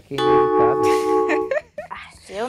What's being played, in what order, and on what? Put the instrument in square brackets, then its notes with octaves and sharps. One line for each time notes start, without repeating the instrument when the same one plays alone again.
[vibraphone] D#4 F#4 A4 G#5 C#6